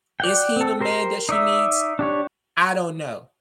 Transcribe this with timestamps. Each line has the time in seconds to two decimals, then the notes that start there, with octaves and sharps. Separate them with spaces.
0.20 D5 F#5 G5
0.56 C4 A4
0.80 G4 A#4 C5
1.29 D#4 D5 E5
1.99 D4 G4 C#5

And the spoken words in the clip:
Is he the man that she needs? I don't know.